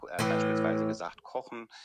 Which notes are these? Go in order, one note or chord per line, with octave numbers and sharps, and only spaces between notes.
A2 E3